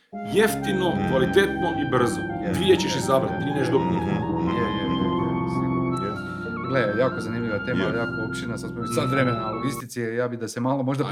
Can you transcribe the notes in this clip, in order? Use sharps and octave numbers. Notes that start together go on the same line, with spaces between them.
G#3 F5
C#2
F5
C#3
G5
E3
G#3
C#2
C#3
E3
G#1
G#1
G2
F3
G#1 F5
G#1
G#5
G2
A#5
F3
G3 G5
E1
G5
E2
G#5
E3
G3 A#5
E1 A#5
G#5
E2
A#5
E3
A#5
C2 C6
C2
C3
F3
C2 C#6
C2
C3
F3
F4 E6
G2
F6
F3
F6
A#3
C#6
F4 E6
G2
G6
F3 E6
F6
A#3
C2
C2
C3
F3
C2
C2
C3
F3
A#3 E6
C2
A#2
G3
A#3 C#6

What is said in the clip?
jeftino, Mhm. kvalitetno i brzo. Je, Dvije ćeš je, izabrati, je, tri je. neš dobiti. Mhm, mhm, je, je, mhm. je, je, sigurno. Je. Gle, jako zanimljiva tema, Je. jako opširna. Sad smo sad vremena na logistici, ja bi da se malo možda Ajde.